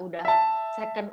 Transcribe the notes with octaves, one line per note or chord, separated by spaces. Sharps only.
E5 A5